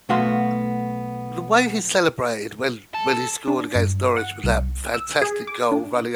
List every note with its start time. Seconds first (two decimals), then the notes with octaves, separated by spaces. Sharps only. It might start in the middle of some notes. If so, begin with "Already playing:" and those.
0.09 B1 A3 B3 F#4 F5 C6
2.94 A4
3.48 D4
3.75 G2
4.17 F#5
4.44 C2
4.94 E6
5.22 G#4
5.47 D6
5.71 D4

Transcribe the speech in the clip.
The way he celebrated when, when he scored against Norwich with that fantastic goal, running